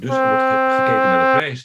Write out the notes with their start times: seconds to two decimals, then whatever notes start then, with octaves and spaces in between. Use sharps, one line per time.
0.10 C4